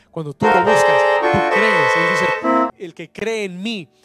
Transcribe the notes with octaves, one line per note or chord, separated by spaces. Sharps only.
D#4 F#4 A4 A#4 C5 F5
G#4 A4 C5 D5 G5 A#5
D4 F4 F#4 A4 G5 C#6
A4 B4 C5 D#5 A5 C#6
A#3 C4 E4